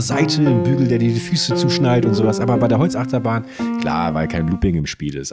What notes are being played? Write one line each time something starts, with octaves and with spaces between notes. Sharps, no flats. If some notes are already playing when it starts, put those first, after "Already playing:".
C#3
D#3
F3
F3
G3
G#3
G3
C4
A#3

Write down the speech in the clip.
Seite, ein Bügel, der dir die Füße zuschneidet und sowas. Aber bei der Holzachterbahn, klar, weil kein Looping im Spiel ist.